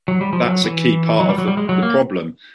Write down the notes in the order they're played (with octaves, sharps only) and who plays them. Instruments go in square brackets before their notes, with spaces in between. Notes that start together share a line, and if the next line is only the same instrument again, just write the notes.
[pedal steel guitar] F#3
G3
F3
F#3
E3
F#3
G3
F#3
G3
G#3
F#3
A#3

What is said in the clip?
that's a key part of the the problem.